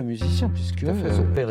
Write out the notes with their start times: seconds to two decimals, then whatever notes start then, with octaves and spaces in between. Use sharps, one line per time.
0.21 F2
1.10 F2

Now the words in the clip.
musiciens, puisque Tout à fait. Son euh, père